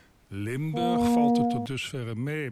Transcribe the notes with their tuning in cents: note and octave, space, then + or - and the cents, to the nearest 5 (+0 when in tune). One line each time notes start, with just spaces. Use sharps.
A#3 +30